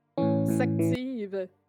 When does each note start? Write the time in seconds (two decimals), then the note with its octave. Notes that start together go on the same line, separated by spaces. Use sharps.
0.18 A2 E3 C#4
0.48 A2 E3
0.79 E3